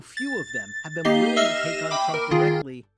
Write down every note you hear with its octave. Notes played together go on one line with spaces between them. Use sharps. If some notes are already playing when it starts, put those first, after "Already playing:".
A6
A#3 D#4 G4 D#5 C7 G7
D#5 E5 E6 F6 A#6 C7
G5 B5 D6
A#4
D#3 F4 G#4